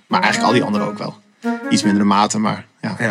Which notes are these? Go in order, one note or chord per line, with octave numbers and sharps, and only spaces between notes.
F#3
G#3
A#3
C#4
G#3
A#3
C#4
D#4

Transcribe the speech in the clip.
Maar eigenlijk al die anderen ook wel. iets mindere mate, maar ja, Ja.